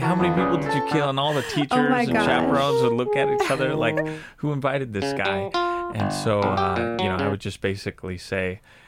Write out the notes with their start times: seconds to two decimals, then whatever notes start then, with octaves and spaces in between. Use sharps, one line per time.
0.02 E3 F#4 A#4 A5
0.19 F2 B3 F4
0.37 C2 C#4 G#4 B4 D5 G#5
0.66 A4 A5
0.91 D3
1.72 B3
2.08 E2
2.68 A#4
3.06 G#4
3.55 D#3
5.02 C#3
5.25 G3
5.54 F4
6.00 G1
6.42 B1
6.57 G4
6.76 A#2
6.99 F#3
7.19 C#3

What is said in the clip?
How many people did you kill? And all the teachers my and gosh. chaperones would look at each other like, "Who invited this guy?" And so, uh, you know, I would just basically say,